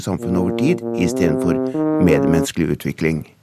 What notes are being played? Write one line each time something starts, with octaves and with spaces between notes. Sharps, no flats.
A#2
A#2
C3
D#3
C#3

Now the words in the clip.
samfunnet over tid, istedenfor medmenneskelig utvikling.